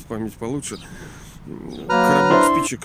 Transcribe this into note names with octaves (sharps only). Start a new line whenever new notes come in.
F#3 A#3 B4 A#5 F6
D4 E4 C5 C6